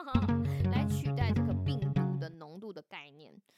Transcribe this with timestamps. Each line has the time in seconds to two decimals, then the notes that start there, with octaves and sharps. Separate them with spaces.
0.14 F#2 A#3
0.22 G#3
0.28 C#3 A#3
0.45 C#3
0.60 F#2 F#3
0.75 C#3 G#3
0.90 C#3
1.05 C#3
1.21 F#2
1.29 G#3
1.36 C#3 A#3
1.51 F#2
1.66 C#3
1.82 C#3
1.96 C#3 F#3